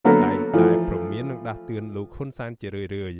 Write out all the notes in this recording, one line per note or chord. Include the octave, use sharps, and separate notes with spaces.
D3 F#3 A#3 B3 A4 A#4
E3 F3 A3